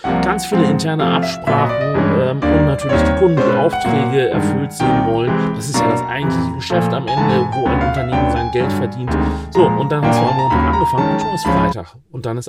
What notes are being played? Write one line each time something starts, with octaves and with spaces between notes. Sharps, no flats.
C2 C3 F3 A#3 F#5
G#2 F3 G#3 C4
C3 F3 A3 F5
E5
A#2 F#3 B3 E5
D#5
D5
D#5
G2 E3 G#3 C#4
D#2 D3 G3 A#3 D4 D5
D5
D#2 D#3 G3 C4 C#5
B2 G#3 C#4 C5
B4
F#5
A#2 F#3 A#3
G2 D#3 G#3
C2 C3 D#3 G5
C3 E3 G#3 C4
B2 F#3 A#3 D4 A#5
F2 C3 E3
A#2 F3 A3
G#5
G#2 E3 A3 A5
G#5
G5
D2 C#3 F#3 B3
F5
E5
D2 C#3 F#3 B3 D4 G5
G#5
G2 D3 F#3
D2 C3 D#3 G#3
A#2 F3 G#3 A#5
A#2 F#3 A#3 D4 G5
G#5
A5
A#5
D#2 C#3 F#3 B5
A#5
F#2 D#3 G#3 C#4 A5
A5
C#2 C#3 F3 G#3 C#4 B5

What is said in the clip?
ganz viele interne Absprachen ähm, und natürlich die Kunden, die Aufträge erfüllt sehen wollen. Das ist ja das eigentliche Geschäft am Ende, wo ein Unternehmen sein Geld verdient. So, und dann hast du am Montag angefangen und schon ist Freitag und dann ist